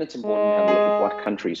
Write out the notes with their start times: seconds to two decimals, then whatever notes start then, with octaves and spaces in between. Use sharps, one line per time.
0.24 G#3
0.68 G#4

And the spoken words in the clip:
it's important to have a look at what countries